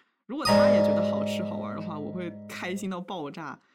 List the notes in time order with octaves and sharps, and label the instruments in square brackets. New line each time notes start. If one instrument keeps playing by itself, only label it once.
[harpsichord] G#2 A#5 D#6 [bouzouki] B2 G3 D5